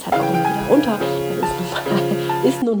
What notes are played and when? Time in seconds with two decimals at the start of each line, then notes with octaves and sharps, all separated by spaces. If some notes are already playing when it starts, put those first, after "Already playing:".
0.12 C#3 F5
0.15 E3
0.23 G5
0.34 G5
0.45 G#5
1.00 C#3 F3
1.43 A5
1.86 C#3 F3
2.29 A5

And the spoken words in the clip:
es halt auch immer wieder runter. Das ist nun mal, ist nun